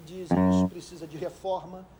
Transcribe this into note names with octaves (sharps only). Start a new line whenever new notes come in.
F2
F#2